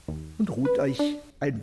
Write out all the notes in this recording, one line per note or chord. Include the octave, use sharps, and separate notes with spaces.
D#2
B4
D4